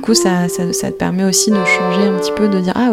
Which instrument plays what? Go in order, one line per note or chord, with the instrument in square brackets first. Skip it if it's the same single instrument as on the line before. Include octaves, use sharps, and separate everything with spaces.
[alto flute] F4
G4
G4
[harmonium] F#3 C5 D5 [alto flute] A4
[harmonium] D4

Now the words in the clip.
coup, ça, ça, ça te permet aussi de changer un petit peu, de dire ah